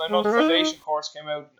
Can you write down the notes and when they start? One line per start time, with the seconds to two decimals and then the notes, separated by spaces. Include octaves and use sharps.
0.10 G#3
0.25 G#3
0.33 A#3
0.41 D#4
0.49 E4
0.57 D#4